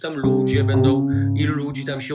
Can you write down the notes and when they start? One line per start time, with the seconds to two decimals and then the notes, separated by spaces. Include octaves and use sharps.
0.23 C3 G3
0.53 G#2
0.74 C3
0.82 C#3 C4
1.13 G#2
1.42 C4
1.72 C4